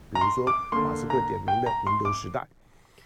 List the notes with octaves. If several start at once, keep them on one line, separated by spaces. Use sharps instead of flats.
A#5
C6
D6
D3 A#3 C6
A#5
G5
A#5
C6
D6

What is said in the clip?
比如说马斯克点名的宁德时代，